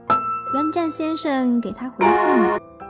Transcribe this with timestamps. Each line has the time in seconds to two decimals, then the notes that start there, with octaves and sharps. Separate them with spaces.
0.10 E6
2.01 G#3 F4 F#4 G#5 A#5 D7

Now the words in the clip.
杨绛先生给他回信了，